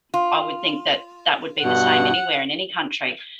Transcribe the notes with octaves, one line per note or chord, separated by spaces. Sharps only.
F4
G2 B2 F#5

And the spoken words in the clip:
I would think that that would be the same anywhere in any country.